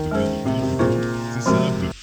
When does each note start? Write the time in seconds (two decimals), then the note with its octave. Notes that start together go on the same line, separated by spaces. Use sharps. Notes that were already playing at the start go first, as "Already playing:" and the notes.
Already playing: D#3
0.11 G#3 C#4 G#4 C5
0.45 C3
0.62 C3
0.79 A#2 C4 F4 G#4 C5
1.46 C3 F3 G#3 C4 F#4 A#4